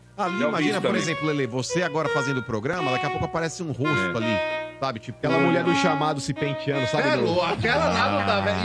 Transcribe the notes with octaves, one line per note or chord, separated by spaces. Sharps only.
F4
F#4
C#5
B4
A#4
F#4
F4
D#4
C#4
C#4
D#4
D#4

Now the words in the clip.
Ali, imagina, por também. exemplo, Lele, você agora fazendo o programa, daqui a pouco aparece um rosto É. ali, sabe? Tipo, Aquela mulher do olhando- chamado se penteando, sabe? É do- louco, aquela lá não dá, velho.